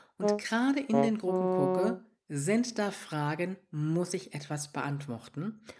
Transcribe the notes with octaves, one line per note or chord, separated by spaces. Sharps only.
G#3
C#3
F#3